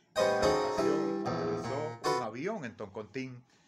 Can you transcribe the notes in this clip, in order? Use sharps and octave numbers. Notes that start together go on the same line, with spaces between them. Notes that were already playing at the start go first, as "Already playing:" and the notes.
G3 B3 C#4 C5 D#5 G5
C#3 C4 D#4 F#4 G#4 A4
G2 E3 E5
A#1 E2
A#2
F4 F#4 A4 B4